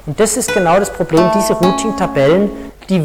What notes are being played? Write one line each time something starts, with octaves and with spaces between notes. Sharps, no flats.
B4
A3
C#4